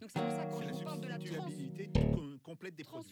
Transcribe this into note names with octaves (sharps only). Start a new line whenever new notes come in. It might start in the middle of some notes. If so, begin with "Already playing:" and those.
D#3 F#3 A#3
D1